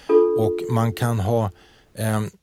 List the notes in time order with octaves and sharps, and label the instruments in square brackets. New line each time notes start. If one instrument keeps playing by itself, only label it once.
[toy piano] D4 F4 A4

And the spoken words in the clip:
Och man kan ha eh,